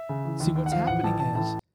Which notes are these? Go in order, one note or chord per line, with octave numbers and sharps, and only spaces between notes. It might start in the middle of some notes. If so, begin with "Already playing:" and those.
Already playing: E5
C#3
E3
D#2
D#2
F#5
F3 F5
A1 F#5
A1 A5
A1 A5
A2 A5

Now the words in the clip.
See, what's happening is,